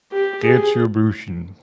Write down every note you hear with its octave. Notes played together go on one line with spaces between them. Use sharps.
G4
G#4